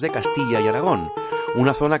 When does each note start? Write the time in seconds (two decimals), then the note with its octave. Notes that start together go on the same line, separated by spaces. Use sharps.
0.09 G4
0.25 A#4
0.39 A#4
0.55 A4
0.86 G#4
1.17 A4
1.32 A#4
1.48 A#4
1.63 A4